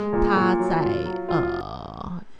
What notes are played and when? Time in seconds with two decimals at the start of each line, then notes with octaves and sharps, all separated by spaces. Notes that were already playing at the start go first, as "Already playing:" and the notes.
Already playing: G#3
0.13 A#2
0.36 A#2
0.59 F#3
0.82 F4
1.05 F#3
1.29 F4